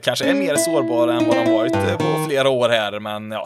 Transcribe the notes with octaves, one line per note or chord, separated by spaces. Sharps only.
C#4
E4
D#4
C4
E4
G2
D#3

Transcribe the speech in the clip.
kanske är mer sårbara än vad de varit eh, på flera år här, men ja,